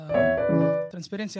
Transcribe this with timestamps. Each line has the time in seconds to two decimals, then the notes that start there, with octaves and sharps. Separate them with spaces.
0.09 D5
0.14 E2 C#5 E5
0.37 B4 D5
0.49 C#3 E3
0.60 B4 D5